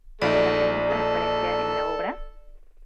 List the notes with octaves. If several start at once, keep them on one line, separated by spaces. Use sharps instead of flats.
A#1 A3 D#4 D5
A4